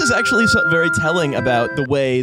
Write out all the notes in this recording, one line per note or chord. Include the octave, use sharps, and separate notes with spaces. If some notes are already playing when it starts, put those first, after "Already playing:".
Already playing: G4 F6
C5
E4
E4
C5 G6